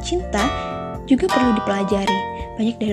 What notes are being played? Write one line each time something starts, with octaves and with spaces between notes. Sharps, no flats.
F#4 D5 E5 D#6
G4 B4 D#5
A#4